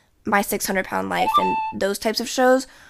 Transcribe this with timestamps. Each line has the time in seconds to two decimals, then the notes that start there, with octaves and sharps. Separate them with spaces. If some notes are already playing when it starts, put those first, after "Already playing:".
1.18 F#5
1.25 A5
1.33 D6
1.40 A5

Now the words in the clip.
my 600 pound life and those types of shows